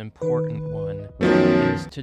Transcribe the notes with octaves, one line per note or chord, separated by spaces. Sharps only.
D#3 B4
F#2 D#3 F3 A3 B3